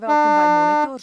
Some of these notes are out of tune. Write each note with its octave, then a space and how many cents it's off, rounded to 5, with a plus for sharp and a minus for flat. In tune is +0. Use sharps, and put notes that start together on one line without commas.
D4 +30